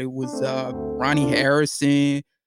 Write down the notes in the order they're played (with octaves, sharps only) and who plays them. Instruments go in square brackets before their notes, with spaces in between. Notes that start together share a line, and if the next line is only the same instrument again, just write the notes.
[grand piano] D4
[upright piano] A3 [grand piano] C4
[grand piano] C4
[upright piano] D2
[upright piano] D3 [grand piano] D4
[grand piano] F4